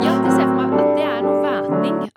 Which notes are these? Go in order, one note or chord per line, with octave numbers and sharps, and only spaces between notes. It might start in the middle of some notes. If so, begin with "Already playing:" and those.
Already playing: A2 F#3 C4 F#4 A#4
A2 F#3 C4 F#4 A#4
G3 D4 A4
G3 D4 A4
D3 F#3 A3